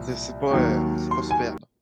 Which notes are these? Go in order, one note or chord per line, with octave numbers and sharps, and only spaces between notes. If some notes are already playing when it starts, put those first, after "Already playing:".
Already playing: C2 A#2 F3
D#2 D#3 F#3 A#3
C6
G#5